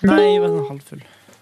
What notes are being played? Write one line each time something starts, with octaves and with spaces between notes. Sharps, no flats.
G3
D#4
G#4